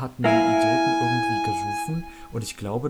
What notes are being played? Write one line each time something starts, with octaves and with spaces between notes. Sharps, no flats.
A#3 E4 G#5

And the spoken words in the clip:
hat einen Idioten irgendwie gerufen und ich glaube,